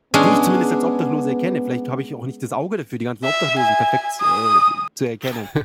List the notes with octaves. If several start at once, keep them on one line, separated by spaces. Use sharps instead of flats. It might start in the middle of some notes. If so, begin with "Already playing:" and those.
G#3 B3 C#4 D4 G#4
E5
G#5
D#6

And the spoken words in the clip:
die ich zumindest als Obdachlose erkenne, vielleicht habe ich auch nicht das Auge dafür, die ganzen Obdachlosen perfekt äh, zu erkennen.